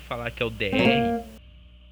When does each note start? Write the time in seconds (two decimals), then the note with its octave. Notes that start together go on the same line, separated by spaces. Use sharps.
0.72 C4
0.79 F#3
0.85 A#3